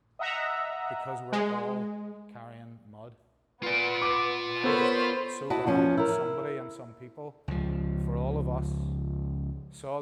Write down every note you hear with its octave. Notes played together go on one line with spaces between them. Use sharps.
D#5 E5 F#5 A#5
G#3
B3 F4 D5
D6
B3 A4 A#4 C5 C#5 B5
E4 F#4 D#5 A5
E2 F3 C#4
E4 A#4
C#2 F3